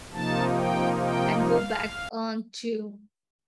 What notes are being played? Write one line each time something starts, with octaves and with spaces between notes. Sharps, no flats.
C3 F3 A#3 D#4 A5
G5
G5
F5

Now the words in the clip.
and go back on to